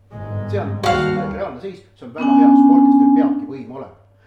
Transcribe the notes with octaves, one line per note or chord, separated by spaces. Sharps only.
G1 G#2 G#3
D#2 G3 F#4 F5
B3 C#4 D4 G#5